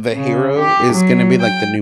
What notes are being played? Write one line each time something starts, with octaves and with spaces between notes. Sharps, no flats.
C#3
G4
F#3
G5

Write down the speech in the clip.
the hero is gonna be like the new